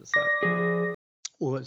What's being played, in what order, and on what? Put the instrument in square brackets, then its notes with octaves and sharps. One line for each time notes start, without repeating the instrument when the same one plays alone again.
[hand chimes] D5 D6 [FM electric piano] A#6
[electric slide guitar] F3 G#4